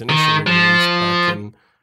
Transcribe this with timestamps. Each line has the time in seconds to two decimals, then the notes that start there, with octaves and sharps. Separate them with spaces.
0.09 D#3
0.47 F3